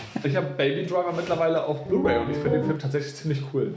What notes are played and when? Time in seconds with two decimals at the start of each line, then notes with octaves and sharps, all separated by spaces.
1.86 F#3 G3
2.05 E2 D4 G#5
2.27 D3
2.44 B3 A#4 C5 F#5
2.60 C#3 G3 D#4